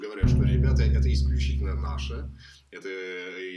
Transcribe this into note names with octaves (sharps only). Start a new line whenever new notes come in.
C#2 B2